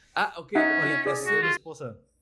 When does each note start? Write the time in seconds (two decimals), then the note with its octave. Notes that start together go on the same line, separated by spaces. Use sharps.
0.55 C#4 D#4 E5 F#5
1.06 G#4 D5
1.26 F#4
1.42 F4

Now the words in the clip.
Ah, ok, ok. o le es platiqué a el- esposa.